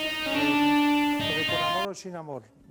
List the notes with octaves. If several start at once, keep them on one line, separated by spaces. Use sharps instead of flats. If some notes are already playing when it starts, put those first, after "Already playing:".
Already playing: D#4
C#4
D4
D#4
F4